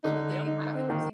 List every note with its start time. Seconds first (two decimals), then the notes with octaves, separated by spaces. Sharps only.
0.04 D3 D#4
0.46 D#4
0.61 D#4
0.75 C4
0.89 D#3 A#3